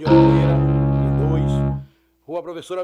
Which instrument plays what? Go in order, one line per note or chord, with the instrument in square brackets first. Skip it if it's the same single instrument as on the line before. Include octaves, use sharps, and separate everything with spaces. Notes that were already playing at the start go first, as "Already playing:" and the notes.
[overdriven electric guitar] C#2 [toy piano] E4 C5 A#5